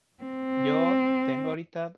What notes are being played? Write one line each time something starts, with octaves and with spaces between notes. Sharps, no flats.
C4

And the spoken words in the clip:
yo tengo ahorita,